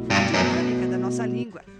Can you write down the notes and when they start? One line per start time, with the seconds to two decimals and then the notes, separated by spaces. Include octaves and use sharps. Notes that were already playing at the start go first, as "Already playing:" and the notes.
Already playing: B2 A3 E4
0.10 G2
0.34 F#2 B2